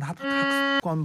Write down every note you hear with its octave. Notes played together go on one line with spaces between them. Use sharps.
C#4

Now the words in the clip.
학- 학습권